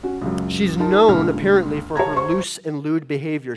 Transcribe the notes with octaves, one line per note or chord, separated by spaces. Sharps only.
C#4 F#4
C#2 F#2
D#4 F4 A#4 A5
C#2 G2 A#2 F6
C#5 A5 A#5 G#6
C5 C#6